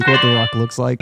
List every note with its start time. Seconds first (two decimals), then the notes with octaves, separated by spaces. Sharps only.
0.01 F#4
0.08 C5
0.14 D5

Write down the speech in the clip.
what the rock looks like.